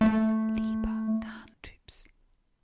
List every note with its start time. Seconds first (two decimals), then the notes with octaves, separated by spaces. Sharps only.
0.01 A3